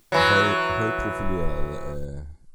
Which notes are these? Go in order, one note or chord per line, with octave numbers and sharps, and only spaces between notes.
E3 F#3